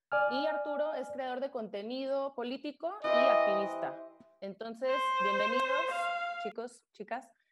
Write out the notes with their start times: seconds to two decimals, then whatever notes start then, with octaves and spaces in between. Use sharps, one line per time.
0.12 D5 G#5 F6
3.04 E3 G4 C5 D#5
4.86 C5
5.91 F5